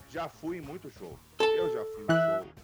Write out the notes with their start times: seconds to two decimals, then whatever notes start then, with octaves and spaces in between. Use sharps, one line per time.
1.40 A4 A5
2.09 E3 E5 F#6